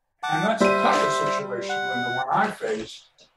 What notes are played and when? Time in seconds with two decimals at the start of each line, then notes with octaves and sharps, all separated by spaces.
0.23 F#5 A5 D6
0.60 G3 C5 E5 D#7
1.69 F#5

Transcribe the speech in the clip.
and that's a tougher situation than the one I faced.